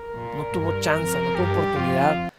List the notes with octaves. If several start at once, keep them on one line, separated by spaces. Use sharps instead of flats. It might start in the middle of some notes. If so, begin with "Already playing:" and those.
Already playing: A#4
A#2
G2
F2
G2 G4
F2 F4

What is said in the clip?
No tuvo chance, no tuvo oportunidad